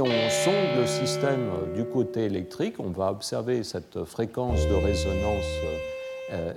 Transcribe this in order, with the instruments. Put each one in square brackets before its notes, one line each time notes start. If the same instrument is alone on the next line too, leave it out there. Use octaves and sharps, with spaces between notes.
[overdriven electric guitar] F#4 D5
[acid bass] D#2 [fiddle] C5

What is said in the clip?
on sonde le système du côté électrique, on va observer cette fréquence de résonance euh,